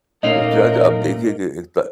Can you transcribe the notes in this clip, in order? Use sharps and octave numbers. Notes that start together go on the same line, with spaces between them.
A#2 A3 C#4 D#4 A#4 D#5 F5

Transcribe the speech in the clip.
تو اس طرح سے آپ دیکھیے کہ ایک